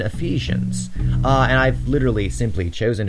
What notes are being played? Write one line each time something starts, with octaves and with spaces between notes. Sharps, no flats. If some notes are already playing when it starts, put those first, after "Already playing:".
B1
A#2 F#3
F1 B1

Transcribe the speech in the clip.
Ephesians. Uh, and I've literally simply chosen